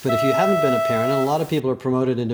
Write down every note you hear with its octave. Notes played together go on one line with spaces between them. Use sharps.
E5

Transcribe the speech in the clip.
But if you haven't been a parent, and a lot of people are promoted into